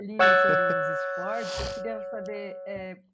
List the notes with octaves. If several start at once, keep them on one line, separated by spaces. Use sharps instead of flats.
C#5 F#5 E6 F#6 G#6 A6